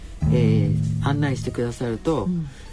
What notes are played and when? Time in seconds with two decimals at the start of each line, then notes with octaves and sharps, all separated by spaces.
0.22 D#2 A2